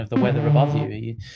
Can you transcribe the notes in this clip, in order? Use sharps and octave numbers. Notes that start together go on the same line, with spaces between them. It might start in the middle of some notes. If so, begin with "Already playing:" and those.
C4
G3
C#3
D3